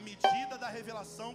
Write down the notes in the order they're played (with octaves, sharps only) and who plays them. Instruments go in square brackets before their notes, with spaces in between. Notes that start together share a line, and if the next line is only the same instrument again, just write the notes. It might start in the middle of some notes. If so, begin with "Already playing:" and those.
[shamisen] G5